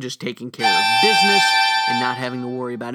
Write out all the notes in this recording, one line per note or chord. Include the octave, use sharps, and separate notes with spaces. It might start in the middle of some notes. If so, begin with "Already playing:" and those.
G5 A5